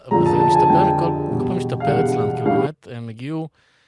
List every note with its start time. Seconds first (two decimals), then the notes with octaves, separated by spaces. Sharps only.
0.11 F2 D3 F3 A#5
0.26 A5
0.40 A5
0.55 G#5
0.70 F2 D3 F3 G5
1.28 E2 B2 G3
1.80 F5
1.87 E2 B2 G3 F#5
2.46 A2 E3 G3 F5